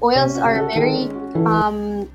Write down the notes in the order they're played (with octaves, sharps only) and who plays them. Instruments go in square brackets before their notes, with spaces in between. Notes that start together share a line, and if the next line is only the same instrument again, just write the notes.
[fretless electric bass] C3 [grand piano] C#4
[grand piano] F#4
[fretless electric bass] C#3
[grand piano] A4
[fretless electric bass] D#3 [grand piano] G#3
[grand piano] C#4
F#4
[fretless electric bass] E3 [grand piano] A4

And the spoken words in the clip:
oils are very um,